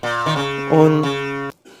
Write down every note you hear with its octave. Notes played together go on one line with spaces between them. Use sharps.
A#2
D#3
C#3
C#3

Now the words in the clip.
Und